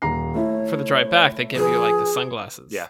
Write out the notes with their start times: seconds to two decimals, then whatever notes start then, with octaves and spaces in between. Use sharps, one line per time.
0.02 D#1 A#5 C7
0.35 A3 E4 C#5
1.56 F3 G#4 B4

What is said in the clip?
for the drive back they give you like the sunglasses Yeah.